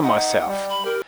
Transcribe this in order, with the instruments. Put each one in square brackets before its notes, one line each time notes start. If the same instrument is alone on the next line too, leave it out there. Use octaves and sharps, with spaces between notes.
[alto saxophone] D#4 [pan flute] F#5
[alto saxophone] G3
[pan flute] B5
[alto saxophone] G4 [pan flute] A#4